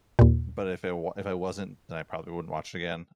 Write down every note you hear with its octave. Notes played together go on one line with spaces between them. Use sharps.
D#2 A#2